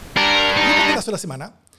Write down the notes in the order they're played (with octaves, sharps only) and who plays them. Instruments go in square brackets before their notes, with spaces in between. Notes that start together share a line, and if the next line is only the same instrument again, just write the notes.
[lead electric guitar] G3 D4 [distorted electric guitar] A#4
[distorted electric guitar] D#4